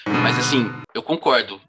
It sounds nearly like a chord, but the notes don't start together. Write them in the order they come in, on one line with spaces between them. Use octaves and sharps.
G#2 D3 B2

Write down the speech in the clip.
Mas assim, eu concordo.